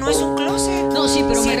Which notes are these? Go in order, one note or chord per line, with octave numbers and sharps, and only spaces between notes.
D#3
C#3